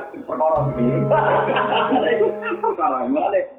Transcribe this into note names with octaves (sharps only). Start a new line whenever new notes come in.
C#3 G#3 B3 A4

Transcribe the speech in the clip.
perkara ini. Kalau malah deh,